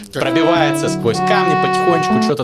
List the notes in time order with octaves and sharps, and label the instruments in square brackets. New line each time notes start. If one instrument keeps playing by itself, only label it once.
[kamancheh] E4
[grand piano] D3
F#3
[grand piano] F#3 [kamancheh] F#4
[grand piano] A3